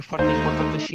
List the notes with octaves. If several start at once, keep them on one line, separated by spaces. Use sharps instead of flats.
D#2 A3 D#4 C5